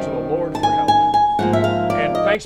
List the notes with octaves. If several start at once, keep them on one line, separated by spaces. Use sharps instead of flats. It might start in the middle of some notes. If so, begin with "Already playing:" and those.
Already playing: F#2 D#3 G3 C4
A5
G#5
G#5
G#5
G#2 F3 A#3 F#5
E5
F5
D5
D#5